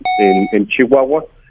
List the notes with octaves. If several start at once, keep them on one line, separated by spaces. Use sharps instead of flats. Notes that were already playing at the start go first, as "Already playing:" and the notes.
F#5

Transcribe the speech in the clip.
en, Chihuahua,